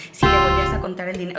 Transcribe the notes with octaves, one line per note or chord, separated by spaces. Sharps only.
D1 C#2 C#3 F4 G4 C6 E6